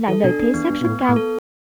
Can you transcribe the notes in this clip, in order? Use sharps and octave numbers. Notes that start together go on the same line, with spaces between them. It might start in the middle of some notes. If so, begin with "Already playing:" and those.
E3 A4
B2 D4
D4
E2 B3
G2 B3
B2
A2 B3
B3
A2
A4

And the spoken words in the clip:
lại lợi thế xác suất cao.